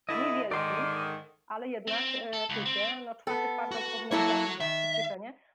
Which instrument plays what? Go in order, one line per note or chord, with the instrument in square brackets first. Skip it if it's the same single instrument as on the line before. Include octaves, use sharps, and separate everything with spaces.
[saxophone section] D3 E4 [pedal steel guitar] D#5
[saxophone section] G#2 D3 D#3 [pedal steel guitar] D5 C6
[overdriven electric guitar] C4
A4
C#2
C4
[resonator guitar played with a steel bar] B3 A4
[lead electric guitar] F#4
[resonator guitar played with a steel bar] A#3 E4 A4 [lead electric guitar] F#4 C#5
[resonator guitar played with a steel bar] D#3 [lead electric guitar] E5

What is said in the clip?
Niewielkim, ale jednak plusie. No, czwarty kwartał to powinno być dalsze przyspieszenie.